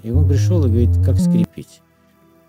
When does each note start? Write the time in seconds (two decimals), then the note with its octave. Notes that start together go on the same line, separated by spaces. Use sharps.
0.14 F2
0.24 F#2
0.36 G#2
0.58 F#2
0.79 F2
1.01 F#2
1.19 F#3
1.23 F3